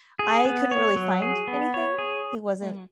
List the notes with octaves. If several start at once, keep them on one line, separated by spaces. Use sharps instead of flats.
G#4
B3
C#5
F#3
G#4
B3
C#5
G#4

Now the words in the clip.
I couldn't really find anything. He wasn't mm-hmm.